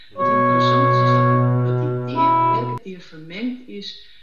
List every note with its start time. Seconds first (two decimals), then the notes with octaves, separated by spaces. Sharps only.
0.18 B2 C#5
2.17 E4